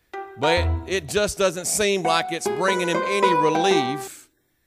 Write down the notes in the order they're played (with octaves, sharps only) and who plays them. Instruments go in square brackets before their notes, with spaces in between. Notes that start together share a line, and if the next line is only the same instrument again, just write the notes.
[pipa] G4
A#4 F#5
[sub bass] E2 [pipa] E4
[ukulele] F#5
G#4
B4
C5
B4
G5
G4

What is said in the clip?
but it just doesn't seem like it's bringing him any relief